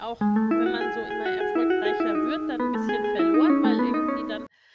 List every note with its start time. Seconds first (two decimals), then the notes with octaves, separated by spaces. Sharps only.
0.21 G#3
0.36 A3
0.51 E4
0.66 F#4
0.81 G#4
1.10 G#4
1.26 F#4
1.40 G#4
1.55 E4
1.70 F#4
1.85 G#4
2.00 E4
2.15 D#4
2.60 B3
2.75 A3
2.89 G#4
3.04 G#4
3.19 E4
3.34 D#4
3.50 C#4
3.64 A3
3.79 B3
3.94 D#4
4.08 C#4